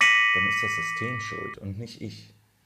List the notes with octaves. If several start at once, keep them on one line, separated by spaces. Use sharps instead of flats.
D6 A#6 B6 C#7 D#7 F#7